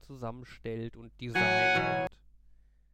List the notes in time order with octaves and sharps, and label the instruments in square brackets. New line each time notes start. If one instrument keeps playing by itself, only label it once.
[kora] E3 F#3 [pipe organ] F#5 G#5
[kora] B2 E3 F#3